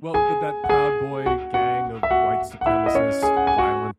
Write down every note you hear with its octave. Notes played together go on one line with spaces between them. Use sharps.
G#4 G#5
F#5
G#4 G#5
F#4 F#5
F#4 F#5
E5
F#4 F#5
F#5
E4 E5
D#5
C#4 C#5
G#4 G#5
F#5
G#5
F#4 F#5